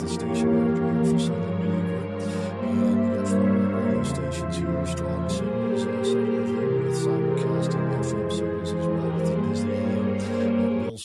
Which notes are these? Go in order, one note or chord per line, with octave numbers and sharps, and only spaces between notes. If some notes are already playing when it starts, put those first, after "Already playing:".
Already playing: F2 E3 A#3 G4 A#4
C#5 F5
A#4 C#5
G2 F3 G#3
G2 G3 A#3 C5 E5
A#4 C#5
E2 C#3 F3 C5 E5
C5 E5
C5 E5
A#2 G3 A#3 G#4 C5
G4 A#4
C3 E3 G#3
G#4 C5
G#4 C5
F2 E3 G#3 G#4 C5
G#4 C5
G4 A#4
G2 G3 A#3 G#4 C5
A#4 C#5
G#4 C5
A#4 C#5